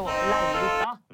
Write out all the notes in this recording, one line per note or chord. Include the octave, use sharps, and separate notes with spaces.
C4 D#4
F4 A4